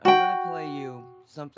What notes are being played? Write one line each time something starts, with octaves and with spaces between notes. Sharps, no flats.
F#4 G5